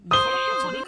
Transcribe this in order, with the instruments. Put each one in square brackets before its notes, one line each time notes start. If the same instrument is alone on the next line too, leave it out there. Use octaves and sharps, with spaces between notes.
[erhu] C5 [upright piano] D#6 G7